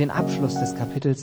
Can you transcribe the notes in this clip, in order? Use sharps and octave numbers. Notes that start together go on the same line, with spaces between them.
C#3 F#3 A#3 C#4 D#5
F#5